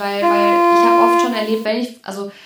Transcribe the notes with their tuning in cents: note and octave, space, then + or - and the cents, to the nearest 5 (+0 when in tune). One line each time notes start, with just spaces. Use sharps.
F4 -20